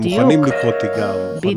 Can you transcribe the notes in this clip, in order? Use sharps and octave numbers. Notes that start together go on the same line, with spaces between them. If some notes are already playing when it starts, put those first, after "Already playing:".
C#5 F5
A#4 D#5 E5
E3 A#3 C#4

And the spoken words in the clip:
ומוכנים לקרוא תיגר. ומוכנים...